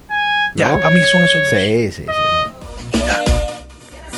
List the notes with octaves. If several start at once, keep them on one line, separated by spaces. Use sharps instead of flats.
G#5
C#5
D#5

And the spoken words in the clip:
Ya, ¿No? para mí son esos dos. Sí, sí, sí.